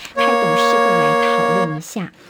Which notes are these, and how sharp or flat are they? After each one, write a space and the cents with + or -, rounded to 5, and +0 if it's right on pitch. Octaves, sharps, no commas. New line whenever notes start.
A#3 +15 C#5 +0